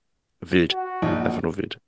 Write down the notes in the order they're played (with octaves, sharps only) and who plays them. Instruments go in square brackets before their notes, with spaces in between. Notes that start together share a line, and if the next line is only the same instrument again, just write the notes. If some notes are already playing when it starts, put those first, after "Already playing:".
[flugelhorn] F#4
[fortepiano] A#1 D#4